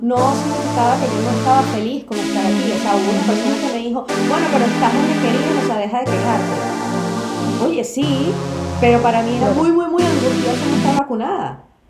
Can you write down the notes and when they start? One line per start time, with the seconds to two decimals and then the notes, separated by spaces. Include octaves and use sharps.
0.16 A2 F3 A3 D4
2.12 G#3 C#4 E4
4.08 E3 G#3 B3 D4 G4
6.05 A2 F3 A#3 D4 G4
8.01 F2 C#3 F3
9.98 G#2 E3 G3 B3 E4